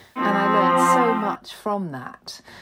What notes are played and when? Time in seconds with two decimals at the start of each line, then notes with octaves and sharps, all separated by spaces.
0.16 F3 C4